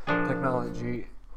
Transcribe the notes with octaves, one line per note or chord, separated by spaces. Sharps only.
A#2 F3 D4 G#4